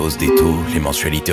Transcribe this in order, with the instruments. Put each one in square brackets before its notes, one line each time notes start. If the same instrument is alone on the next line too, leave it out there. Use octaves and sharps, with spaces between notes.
[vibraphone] C4
[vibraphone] B3 [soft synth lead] G4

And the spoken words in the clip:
hausse des taux, les mensualités